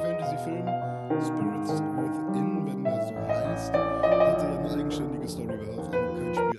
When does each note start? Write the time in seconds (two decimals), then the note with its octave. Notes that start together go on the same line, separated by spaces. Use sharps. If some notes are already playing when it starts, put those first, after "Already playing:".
Already playing: E2 D#5
0.22 B2 F5
0.52 B2
0.67 F5
0.81 B2
1.10 D#3
1.39 G#2
1.69 D#3
1.98 D#3
2.28 G3
2.56 D#3
2.85 A2 E5
3.16 A1
3.29 D#5
3.45 A1
3.74 A1 D5
4.03 F3 D#5
4.12 D5
4.20 D#5
4.32 A1
4.61 D3
4.90 D#2
5.20 F1
5.49 F1 C5
5.78 D#2
5.93 B4
6.08 F3
6.37 A#4